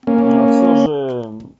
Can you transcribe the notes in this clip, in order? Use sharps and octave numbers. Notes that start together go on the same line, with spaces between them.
A#3 C#4